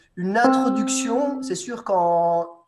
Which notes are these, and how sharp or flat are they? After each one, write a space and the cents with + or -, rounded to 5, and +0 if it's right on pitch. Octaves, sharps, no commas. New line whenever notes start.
C4 +10 E6 +5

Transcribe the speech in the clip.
une introduction. C'est sûr qu'en